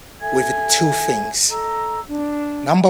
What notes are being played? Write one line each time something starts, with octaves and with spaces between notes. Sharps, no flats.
A4 E5 G#5 G#6
A4 D#5 A#5 E6
D4